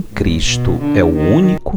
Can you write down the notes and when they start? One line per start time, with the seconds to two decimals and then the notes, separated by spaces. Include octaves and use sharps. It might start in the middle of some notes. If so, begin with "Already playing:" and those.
0.12 G#2
0.47 B2
0.81 D3
1.16 D#3